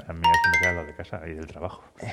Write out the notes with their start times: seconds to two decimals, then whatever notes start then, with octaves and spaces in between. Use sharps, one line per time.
0.24 A#5
0.34 A#6
0.44 G6
0.54 C7
0.63 B6